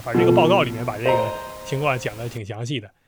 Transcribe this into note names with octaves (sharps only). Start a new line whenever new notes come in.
B2 F3 A4
C5 D#5 A#5